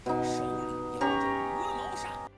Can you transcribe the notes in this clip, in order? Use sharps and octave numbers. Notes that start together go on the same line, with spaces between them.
B2 D#4
C#4 G4 A#5 C#6